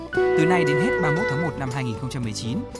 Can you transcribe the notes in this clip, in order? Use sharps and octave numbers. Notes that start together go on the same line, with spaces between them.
F#4 B4 F#6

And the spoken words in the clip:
Từ nay đến hết 31 tháng 1 năm 2019,